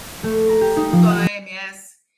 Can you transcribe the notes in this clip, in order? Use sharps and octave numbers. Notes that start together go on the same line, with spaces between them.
A3
A#5
G4
D#4
F3
F#5